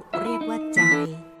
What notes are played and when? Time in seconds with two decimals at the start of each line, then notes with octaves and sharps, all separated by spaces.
0.14 F4 E5
0.26 E4
0.41 D#4
0.76 D#2 E3 B6
0.91 D4 A4